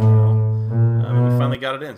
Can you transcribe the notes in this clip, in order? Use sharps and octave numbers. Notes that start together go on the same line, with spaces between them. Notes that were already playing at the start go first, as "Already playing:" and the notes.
Already playing: A2
A#2
B2